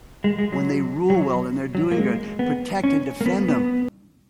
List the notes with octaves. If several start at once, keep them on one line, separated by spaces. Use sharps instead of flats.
G#3
G#3
F#3
F#3
F#3
A#3
G#3
B3
C#4
A#3
B3
B3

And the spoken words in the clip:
When they rule well and they're doing good, protect and defend them